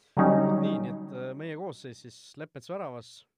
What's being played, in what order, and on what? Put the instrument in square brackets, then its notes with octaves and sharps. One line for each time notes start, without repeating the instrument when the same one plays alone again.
[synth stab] D3 F#3 G3 C#4 D#4